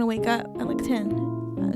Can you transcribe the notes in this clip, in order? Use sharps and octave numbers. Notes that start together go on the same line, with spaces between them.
C#3 G#3 G#4
F4
F3 A#3 C#4 E4
E4
A#2 F4
G3 C#4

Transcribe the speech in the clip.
to wake up at like 10. Uh,